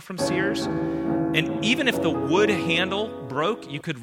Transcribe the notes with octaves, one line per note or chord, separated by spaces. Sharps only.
D#2 C#3 E3 C#5
D#2 C#3 E3
D#2 C#3 E3
D#2 C#3 E3
F#2 C#3 E3 B4
G#4
F#2 C#3 E3
B3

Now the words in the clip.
from Sears, and even if the wood handle broke, you could